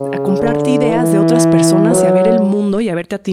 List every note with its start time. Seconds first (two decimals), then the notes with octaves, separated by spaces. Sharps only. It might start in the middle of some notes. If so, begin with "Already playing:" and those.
Already playing: C#3
0.39 D3
0.89 E3
1.91 F#3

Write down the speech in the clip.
comprarte ideas de otras personas y a ver el mundo y a verte a ti